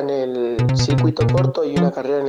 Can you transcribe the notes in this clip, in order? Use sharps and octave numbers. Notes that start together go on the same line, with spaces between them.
B2
C3
B2
C3
B2
A#2
B2
C3
F3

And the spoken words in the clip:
en el circuito corto y una carrera en